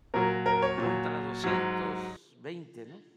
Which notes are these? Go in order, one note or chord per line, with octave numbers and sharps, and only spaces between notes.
A#2 F#3 A#4
A#4
C#5
A#2
F#3
G#2 F#3